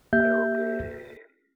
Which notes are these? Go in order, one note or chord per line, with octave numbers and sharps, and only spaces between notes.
A#3 G4 E5 G6